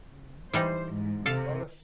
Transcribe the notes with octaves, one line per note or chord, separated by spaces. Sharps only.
E3 G3 D#4 C5
G#2
C3 A4 F5